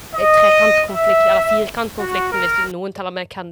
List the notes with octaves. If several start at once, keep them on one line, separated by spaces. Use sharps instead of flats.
D#5
E5
F#4
A#4